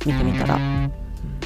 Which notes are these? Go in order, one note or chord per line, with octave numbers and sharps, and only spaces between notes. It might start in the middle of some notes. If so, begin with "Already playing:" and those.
C3
F#2
C3
C#3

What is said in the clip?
見てみたら、